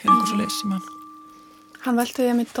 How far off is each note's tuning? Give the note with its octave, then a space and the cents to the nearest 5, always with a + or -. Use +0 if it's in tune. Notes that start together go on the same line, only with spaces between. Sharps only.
D#4 -10 D6 +0